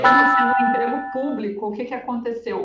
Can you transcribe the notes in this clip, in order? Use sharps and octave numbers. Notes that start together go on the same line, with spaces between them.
G5 B5 E6 F#6 A6